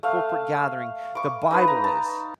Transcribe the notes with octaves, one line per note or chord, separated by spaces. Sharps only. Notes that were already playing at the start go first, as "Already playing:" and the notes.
A3 F5
C#6 D6
D#4 B4 A5
A#5
A5